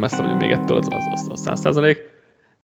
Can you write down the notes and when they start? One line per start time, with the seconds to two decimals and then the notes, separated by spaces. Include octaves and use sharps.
0.12 D#3 G3 C4 F#5
0.92 G5